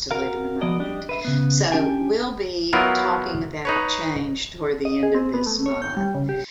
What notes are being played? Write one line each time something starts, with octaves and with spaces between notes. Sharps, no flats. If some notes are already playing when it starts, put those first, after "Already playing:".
F#4 A#4 F5
F3 B3 F#4 D5 D#5
G3 D4 G4 D#5
B4 E5
C#3 B3
C#4 D4 G4 G5 G#5
F#3 B3 E4 F4 A#4
D#4 B4 C#5
D#5
G#4
C4
B3
A3
C#5
G6
G3
C#3
G4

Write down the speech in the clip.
to live in the moment. So, we'll be talking about change toward the end of this month.